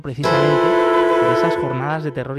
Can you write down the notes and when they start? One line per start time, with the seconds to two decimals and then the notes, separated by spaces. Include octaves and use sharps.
0.23 E4 F4 G#4 A4 B4 C5